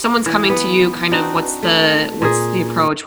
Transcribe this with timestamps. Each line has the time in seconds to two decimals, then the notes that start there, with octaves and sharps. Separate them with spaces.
0.26 E3
0.49 B3
1.12 C4 D4 D#4 F#4
1.63 A3
2.22 A#2 G#4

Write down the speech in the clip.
someone's coming to you, kind of what's the what's the approach?